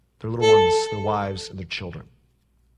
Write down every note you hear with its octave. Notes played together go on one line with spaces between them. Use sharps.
A4